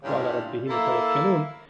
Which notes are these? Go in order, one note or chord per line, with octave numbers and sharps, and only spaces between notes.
G2 A#2 C#3 E4
A#3 E4 A4 E5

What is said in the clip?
wala rabbihim je tevokelun.